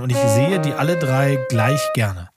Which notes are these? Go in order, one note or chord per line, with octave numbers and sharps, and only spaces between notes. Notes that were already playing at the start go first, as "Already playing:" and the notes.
C#4
D#3
C5
D#5